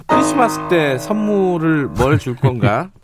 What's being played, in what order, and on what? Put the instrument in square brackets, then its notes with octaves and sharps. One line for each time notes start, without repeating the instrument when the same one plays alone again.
[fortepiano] G#1 D#3 D#5 A#5